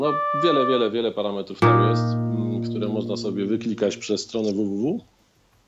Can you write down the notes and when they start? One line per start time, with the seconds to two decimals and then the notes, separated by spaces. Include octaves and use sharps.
0.04 D5
1.62 A#2 D#4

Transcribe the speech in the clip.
No, wiele, wiele, wiele parametrów tam jest, które można sobie wyklikać przez stronę www.